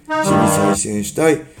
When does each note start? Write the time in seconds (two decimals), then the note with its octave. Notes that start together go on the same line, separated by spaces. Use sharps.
0.10 D#4
0.24 G2 D#3 G3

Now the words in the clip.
シビサイ選手対、